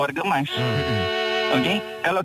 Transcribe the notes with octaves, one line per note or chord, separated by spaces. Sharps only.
A3 F#4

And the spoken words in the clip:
warga emas. Mm-mm. Okey, kalau